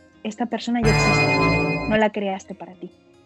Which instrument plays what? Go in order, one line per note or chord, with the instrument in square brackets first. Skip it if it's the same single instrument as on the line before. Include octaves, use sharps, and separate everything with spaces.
[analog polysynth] A1 D3 C7 D#7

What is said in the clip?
esta persona ya existe, no la creaste para ti